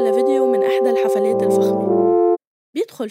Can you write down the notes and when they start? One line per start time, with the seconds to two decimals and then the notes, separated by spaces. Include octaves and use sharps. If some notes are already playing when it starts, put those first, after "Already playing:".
Already playing: G4 C5
1.28 A2 G3
1.86 F4 A4